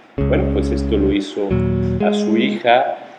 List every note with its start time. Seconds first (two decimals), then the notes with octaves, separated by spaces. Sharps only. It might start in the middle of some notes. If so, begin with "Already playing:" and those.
0.18 C#2 C#3
1.51 D#2 A#2 F#3
2.00 G#3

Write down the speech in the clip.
Bueno, pues esto lo hizo a su hija